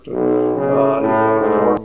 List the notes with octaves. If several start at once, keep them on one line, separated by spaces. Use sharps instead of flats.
B1
C#3
A2
G#2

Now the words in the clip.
to. Uh, he'd been a foreign